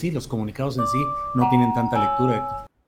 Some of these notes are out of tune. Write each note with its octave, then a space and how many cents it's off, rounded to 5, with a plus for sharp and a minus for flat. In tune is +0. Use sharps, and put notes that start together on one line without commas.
D5 -15 D6 +0
F#5 +20 A#5 +20
C#5 +0 G#5 +15 E6 +0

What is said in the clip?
sí, los comunicados en sí no tienen tanta lectura, Héctor.